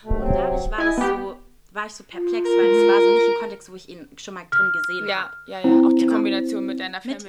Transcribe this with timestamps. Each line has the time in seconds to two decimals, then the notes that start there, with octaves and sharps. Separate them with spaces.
0.04 D#2 B2 A3
0.20 C3 F#3 C4
0.78 E4 D#5 G#5
0.98 B3 G4
2.12 F4
2.45 A#4
4.52 F6
5.64 C4 E4